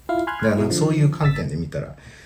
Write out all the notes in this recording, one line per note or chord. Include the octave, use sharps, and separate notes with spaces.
E4 F4 F5
G#5 B5 C6 F6 F#6 G#6
B2 G#3 E4
D3 F3
G#1 E6 A6 B6